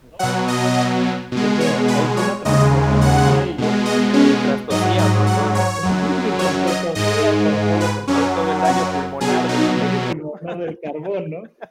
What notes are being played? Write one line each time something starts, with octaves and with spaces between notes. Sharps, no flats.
B2 F#3 F#5
D#5
B2 G#3
C#5
B4
C#5
D#2 C#3 G#3 D#5
F#5
B2 G#3
D#5
C#4
G#2 F#3 D#5
D#5
F#5
C#5
F#2 F#3
C#5
D#5
G#2 G#3 D#5
B4
F#2 F#3 C#4
F#4
B2 F#3 G#4
D#4